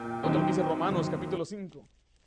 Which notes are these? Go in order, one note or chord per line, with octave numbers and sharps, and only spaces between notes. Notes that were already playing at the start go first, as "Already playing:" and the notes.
Already playing: A#2 G5
D#2 D#3 F#3 C4 D#4 G5
D#2 D#3 F#3 C4 D#4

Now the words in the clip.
Note lo que dice Romanos capítulo 5.